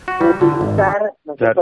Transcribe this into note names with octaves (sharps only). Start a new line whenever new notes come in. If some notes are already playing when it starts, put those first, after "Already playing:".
F#4
G3
D3
G#1
A4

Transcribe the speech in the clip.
utilizar ¿no es cierto?